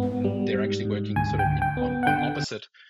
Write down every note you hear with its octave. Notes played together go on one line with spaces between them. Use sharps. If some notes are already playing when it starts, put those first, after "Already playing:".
Already playing: G#2 B3
G3
G#2
G#2
D2 G#5
G5
D2
G5
B3
F#5
D3 G5